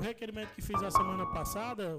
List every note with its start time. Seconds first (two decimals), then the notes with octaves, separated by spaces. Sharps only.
0.74 D6
0.95 C#6